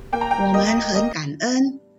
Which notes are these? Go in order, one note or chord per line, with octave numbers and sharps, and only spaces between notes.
A#3 G5
A#5
G5
A#3 D#5
A#3 D#5